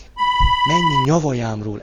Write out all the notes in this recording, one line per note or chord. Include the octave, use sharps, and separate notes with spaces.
B5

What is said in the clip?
mennyi nyavajámról